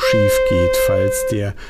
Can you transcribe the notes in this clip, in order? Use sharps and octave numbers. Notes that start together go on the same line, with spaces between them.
C5